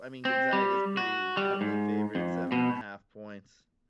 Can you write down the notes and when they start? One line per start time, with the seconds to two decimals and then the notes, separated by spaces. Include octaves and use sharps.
0.25 C4
0.53 G3
0.97 F#4
1.37 G3
1.61 G#2
2.15 F2
2.52 B2